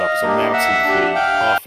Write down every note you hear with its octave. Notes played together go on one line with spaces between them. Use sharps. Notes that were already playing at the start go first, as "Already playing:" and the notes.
Already playing: D#5 F5
A#3 D4 G4
E5 F#5
D4 G4
F5 G5